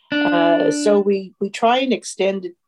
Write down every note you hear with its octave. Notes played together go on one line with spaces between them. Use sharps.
D4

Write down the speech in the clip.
Uh, so we, we try and extend